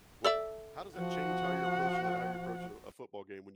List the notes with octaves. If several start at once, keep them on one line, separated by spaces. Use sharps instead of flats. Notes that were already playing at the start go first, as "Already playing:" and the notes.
A4 D5 E5
F3 F#4 F#5